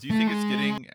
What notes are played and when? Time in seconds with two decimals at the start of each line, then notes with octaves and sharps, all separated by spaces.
0.10 A3
0.27 G#3